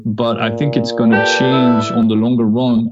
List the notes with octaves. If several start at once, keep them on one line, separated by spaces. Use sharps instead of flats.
A#2
G4 A4 B4 D5
E4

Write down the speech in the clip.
But I think it's going to change on the longer run.